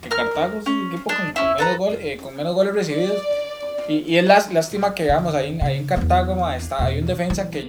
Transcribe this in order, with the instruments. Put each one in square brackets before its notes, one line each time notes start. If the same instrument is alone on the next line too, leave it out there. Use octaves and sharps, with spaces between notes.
[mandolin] A#4 F6
C#4
D4 D#5
C#4 E4
A4 B4 A#5
[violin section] D5
[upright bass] D3
C#3
E2 B3
E2 B2
E3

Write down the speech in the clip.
que Cartago es el equipo con, con menos, gol, eh, con menos goles recibidos. Y, y es lás- lástima que, digamos, ahí, ahí en Cartago, mae, está, hay un defensa que yo